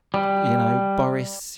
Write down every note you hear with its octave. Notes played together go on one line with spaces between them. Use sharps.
G3